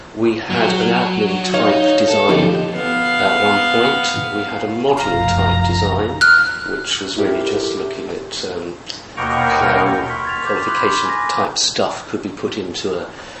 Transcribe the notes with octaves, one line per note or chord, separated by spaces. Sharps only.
F#3
D#4 C#5 F5
A4
D2 F3 D#4 G4 A4
B3 F5
F1 B1 F#2 F5 A#5
F6 F#6
E4 G4 A4 A#4 C5
D#2 B2 A#3 G5 A#5 C#6
C6 C#6 F6 B6
G#6 A6 F7
D6 G6 G#6 B6
B5 C6 D#6 F#6
G#5 B5 A#6
D6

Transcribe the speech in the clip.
We had an admin type design at one point. We had a module type design, which was really just looking at um, how qualification type stuff could be put into a,